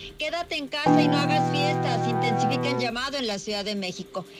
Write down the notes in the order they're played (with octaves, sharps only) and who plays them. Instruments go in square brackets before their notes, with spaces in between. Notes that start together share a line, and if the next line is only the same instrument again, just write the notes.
[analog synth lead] B2 [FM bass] E3 [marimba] A#3 D4 G#5 [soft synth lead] G5